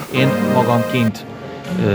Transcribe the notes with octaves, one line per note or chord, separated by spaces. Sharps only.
G#2 G3 A#3 C5 D#5
C5 D#5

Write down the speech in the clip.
Én magam kint